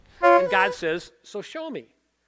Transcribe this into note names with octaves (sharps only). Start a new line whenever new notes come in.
F4 C#5
B4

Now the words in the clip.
And God says, So show me.